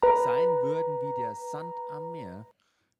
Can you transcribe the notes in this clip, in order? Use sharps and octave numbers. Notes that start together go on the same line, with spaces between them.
B4 A#5